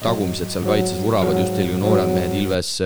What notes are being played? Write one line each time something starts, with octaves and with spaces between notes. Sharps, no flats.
G#2 F#3 D#5
G#2 F#3
G#2 F#3 F5
G#2 F#3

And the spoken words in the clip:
tagumised seal kaitses vuravad, just eelkõige nooremad mehed, Ilves,